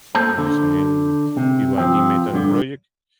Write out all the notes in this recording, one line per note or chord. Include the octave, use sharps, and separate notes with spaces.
A#3 A4 C5 A5
D3
C3
F3 C4
G2 D3